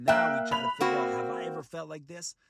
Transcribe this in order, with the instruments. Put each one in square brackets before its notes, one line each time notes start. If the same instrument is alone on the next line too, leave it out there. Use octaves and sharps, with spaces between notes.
[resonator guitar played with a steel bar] A#3 E5 [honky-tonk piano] G5 F#6
[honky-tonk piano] B5 F7
[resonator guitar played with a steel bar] A#3 C4 F#4